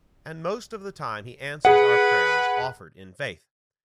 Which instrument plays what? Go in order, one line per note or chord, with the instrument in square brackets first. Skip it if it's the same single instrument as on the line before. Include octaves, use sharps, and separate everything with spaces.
[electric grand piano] G#4 F#5 [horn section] B4